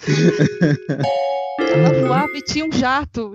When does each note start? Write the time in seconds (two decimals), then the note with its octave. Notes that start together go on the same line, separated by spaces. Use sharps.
0.07 F#4 G#4
1.03 C#5 F5 F#5 G#5
1.58 D4 E4 F4 A4 C5
2.03 F#4 D#6
2.17 C7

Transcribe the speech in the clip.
Ela Uhum. voava e tinha um jato.